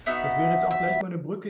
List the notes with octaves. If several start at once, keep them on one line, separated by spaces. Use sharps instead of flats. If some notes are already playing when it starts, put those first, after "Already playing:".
B3 D#4 F#4 E5
E5